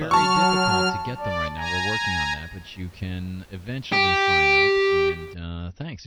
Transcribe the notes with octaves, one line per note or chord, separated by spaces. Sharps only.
F#3 A5 C#6 F6
D5
G#5 A#5
G4